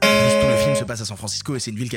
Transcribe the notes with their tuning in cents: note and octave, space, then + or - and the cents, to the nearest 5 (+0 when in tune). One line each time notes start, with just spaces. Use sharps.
G#3 +25 C#4 +0